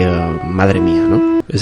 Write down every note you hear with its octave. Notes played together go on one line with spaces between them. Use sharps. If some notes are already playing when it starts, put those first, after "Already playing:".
Already playing: F#4
E4